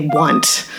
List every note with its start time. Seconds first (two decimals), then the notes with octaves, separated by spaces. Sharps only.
0.09 F5
0.16 D6
0.23 D#6